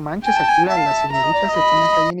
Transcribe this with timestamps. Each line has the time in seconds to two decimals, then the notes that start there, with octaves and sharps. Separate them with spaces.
0.24 G5 G#5
0.36 A5
0.48 G#5
0.68 E5 A5
0.77 F5
0.85 E5
1.12 E5 A#5
1.23 D#5
1.33 D5
1.44 E5
1.48 D#5
1.57 B5